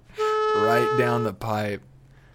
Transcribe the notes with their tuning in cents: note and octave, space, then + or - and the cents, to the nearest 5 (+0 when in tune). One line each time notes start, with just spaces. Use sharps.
A4 -35